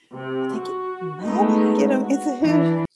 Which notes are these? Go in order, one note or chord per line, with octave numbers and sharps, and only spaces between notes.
C3
F#4
G#3 A3 B3 D#4
F#4
E3 D4